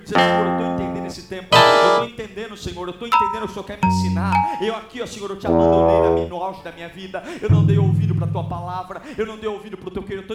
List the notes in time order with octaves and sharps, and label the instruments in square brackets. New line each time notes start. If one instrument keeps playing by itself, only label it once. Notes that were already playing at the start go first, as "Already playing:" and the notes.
[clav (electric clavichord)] F2 C4
[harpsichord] E4 G5 B5 [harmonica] G#4 A#4 D5 [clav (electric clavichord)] D#5 A5
[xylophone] A#5 B5 E6
[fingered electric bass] F#2 F#3 [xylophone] A#5
[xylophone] G#5 A#5
[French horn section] E2
[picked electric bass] G#2 D3 E3